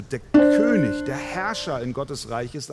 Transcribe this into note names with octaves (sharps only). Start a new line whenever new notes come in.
D4 C5